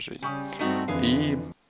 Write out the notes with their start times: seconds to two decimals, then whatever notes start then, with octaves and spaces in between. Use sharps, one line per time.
0.22 C#3 G3 G#5 C#6 D#6
0.59 G2 A3 C4 D#4 F#4
0.88 F2 D3 E3 G#4 B4 F5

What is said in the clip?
жизнь. И